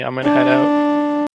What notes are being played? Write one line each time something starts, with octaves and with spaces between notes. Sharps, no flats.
D4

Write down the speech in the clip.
I'm gonna head out.